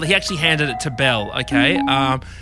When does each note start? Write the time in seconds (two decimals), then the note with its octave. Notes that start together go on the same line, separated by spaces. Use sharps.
0.05 D#5
0.28 D#6
0.46 F5
0.70 F#5
1.02 G#5
1.19 D#5
1.51 C#4
1.76 G#5